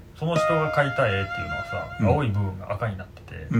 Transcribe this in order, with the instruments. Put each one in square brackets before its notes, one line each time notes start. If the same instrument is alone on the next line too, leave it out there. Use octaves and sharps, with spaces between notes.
[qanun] D#5 [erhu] F5